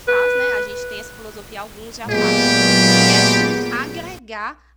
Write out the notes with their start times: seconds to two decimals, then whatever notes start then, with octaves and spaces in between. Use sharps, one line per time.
0.08 B4
2.10 A#2 F#3 G#3 B3 G4